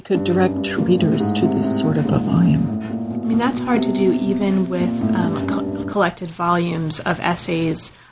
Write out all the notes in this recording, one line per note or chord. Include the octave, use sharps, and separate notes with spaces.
G2
F#2
G2
A#2
A2
G#2
C3
C3
A#2
G#2
F#2
A2
A#2
B2
B2
B2
C3
A#2
A2
G2
F#2
G2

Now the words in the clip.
could direct readers to this sort of a volume. I mean, that's hard to do even with um, co- collected volumes of essays